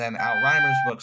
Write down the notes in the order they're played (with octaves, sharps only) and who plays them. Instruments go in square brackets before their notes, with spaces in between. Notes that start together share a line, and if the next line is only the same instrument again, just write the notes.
[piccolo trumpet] G5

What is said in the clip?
then Al Reimer's book